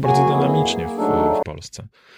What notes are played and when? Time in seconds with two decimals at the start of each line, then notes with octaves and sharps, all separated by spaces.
0.04 F#3 A#3 F#4 G#4 G#5
0.30 F2 B3 E4
0.52 A#3 G#4
0.97 F#3 A3 D4 D#4 A4